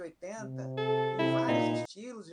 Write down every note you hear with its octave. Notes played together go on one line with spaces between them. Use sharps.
C3
A4
C3 E4
A#2 D#4